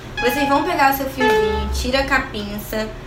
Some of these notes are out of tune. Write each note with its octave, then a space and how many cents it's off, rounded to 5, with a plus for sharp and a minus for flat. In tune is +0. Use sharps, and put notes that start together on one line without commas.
G#5 +15
A4 -25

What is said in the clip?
vocês vão pegar o seu fiozinho, tira com a pinça.